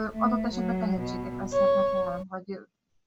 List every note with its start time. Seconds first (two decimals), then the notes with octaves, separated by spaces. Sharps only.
0.12 A3
0.53 F#3
1.01 B2
1.53 C#5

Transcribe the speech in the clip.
adott esetben tehetségek veszhetnek el, vagy